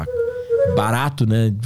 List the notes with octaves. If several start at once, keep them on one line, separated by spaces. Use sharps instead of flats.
B4
A#4
B4
A#4
C#5
B4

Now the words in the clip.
barato, né?